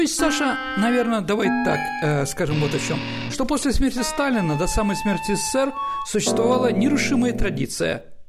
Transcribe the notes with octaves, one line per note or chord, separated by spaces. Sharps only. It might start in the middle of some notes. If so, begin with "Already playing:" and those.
C4 D4 G6
B3 G#5
G5 A6 D7
A#2 C#4
D#4
A5
C#6
A#2 G3 A3 B3